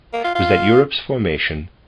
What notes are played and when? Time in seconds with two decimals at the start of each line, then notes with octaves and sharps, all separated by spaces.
0.13 A#3
0.24 F4
0.35 F4